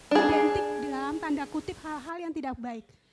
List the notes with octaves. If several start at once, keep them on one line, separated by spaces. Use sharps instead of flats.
D4 G#4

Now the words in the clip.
identik dalam tanda kutip hal-hal yang tidak baik.